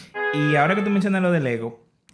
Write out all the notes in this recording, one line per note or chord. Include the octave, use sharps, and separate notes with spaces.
B3 G#4
A4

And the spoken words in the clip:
Y ahora que tú mencionas lo del ego,